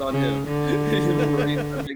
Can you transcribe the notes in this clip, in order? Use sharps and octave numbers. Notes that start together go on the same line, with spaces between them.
C#3
D3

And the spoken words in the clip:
on him. Marines make